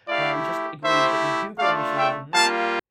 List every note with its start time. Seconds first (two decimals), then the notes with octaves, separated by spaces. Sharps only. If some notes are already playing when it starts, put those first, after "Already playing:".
0.08 A3 E4 G4 D5 F5
0.84 A3 E4 G4 C5 E5
1.59 A3 D4 F4 D5 F5
1.96 E5 G5
2.34 G3 A#3 F4 F5 A5